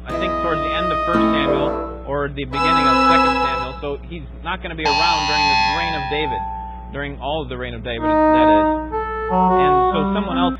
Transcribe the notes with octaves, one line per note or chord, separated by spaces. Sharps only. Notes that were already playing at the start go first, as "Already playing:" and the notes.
E2 E4 D#5 E5
A3 C4 C#4 E4 C#6 E6
G2 D3
E6
C4 B4 G#5 E6
G5 A5
D#4
A4
F#3
F#4
G3
C4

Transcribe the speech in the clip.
I think, towards the end of First Samuel or the beginning of Second Samuel, so he's not going to be around during the reign of David, during all of the reign of David, that is. And so someone else